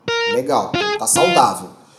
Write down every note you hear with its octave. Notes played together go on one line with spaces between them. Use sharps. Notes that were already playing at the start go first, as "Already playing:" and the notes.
A#4
F4
G#4
F4